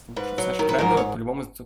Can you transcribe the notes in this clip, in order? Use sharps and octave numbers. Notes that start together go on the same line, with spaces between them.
G#2 B4
F#3
D#3 A#4
B4
G#2 A#4
C#5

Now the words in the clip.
Тому що все, що трендове, по-любому